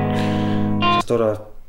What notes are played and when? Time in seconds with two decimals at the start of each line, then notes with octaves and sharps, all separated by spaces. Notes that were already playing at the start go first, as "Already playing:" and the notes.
Already playing: G#2 D#3 G#3 B3
0.82 F4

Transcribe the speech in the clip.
så står der,